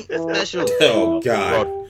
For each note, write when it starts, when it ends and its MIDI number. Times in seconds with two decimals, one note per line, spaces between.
0.12 0.40 52
0.57 0.90 71
0.94 1.18 64
1.28 1.85 67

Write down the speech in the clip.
special. Oh God.